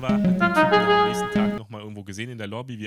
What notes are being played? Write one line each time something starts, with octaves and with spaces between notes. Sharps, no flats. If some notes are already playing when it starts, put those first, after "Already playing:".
G#3
F#3
F4
D#4
G#4
G#4
G#3